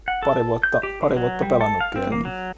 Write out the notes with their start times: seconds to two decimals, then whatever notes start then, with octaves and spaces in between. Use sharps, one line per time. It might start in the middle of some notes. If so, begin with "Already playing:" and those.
0.08 F#5
0.23 A4
0.63 G6
0.83 G4
1.02 D3
1.17 F#3
1.42 G3
1.61 A4
1.81 F5
1.96 C4
2.12 A#3
2.25 F#3